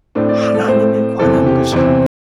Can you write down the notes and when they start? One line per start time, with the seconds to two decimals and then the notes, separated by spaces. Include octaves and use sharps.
0.15 A2 A3 C4 D4
0.29 D5
0.41 D5
0.55 A4
0.68 A2 A3 C4 C5
1.19 E2 C3 E3 C4 A4
1.47 G4
1.72 E2 C3 E3 C4 E4